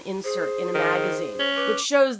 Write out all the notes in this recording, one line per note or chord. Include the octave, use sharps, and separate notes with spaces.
G#4 C5
D#3
C#4
B4 D6